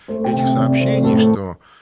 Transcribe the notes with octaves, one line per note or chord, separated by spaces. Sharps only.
A3 C5
G5
C3
E5
C3 D5
A3 C5
A2 A4